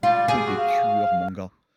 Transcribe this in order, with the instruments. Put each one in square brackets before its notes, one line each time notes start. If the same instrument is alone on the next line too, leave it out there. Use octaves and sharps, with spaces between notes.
[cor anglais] G3 [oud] F4
[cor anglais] G4 [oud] G#4
[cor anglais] F#4
F5